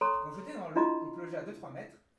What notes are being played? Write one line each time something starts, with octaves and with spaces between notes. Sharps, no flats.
A4 C#5 A#5 C6 C#6
D4 E4 F4 D#5 A#5 C6